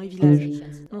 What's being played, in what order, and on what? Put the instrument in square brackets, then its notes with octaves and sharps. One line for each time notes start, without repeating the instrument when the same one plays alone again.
[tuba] D3